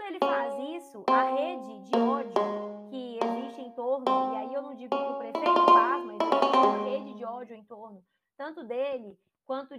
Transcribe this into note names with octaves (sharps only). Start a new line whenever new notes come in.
C#4
C4
A#3
G#3
A#3
C4
C#4
E4
F4
F4
F4
E4
C#4
C#4
C4
G#3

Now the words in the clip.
ele faz isso, a rede de ódio que existe em torno, e aí eu não digo que o prefeito faz, mas existe uma rede de ódio em torno, tanto dele quanto